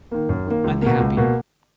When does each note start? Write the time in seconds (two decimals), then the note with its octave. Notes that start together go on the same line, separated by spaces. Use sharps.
0.12 D#3 A#3
0.29 F#2
0.46 D#3 A#3
0.64 C#2
0.82 B2 A#3
0.99 C#2
1.17 B2 A#3